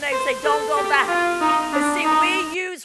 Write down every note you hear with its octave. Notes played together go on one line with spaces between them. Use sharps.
C5
A4
G4
F4
D#4
D4
D#4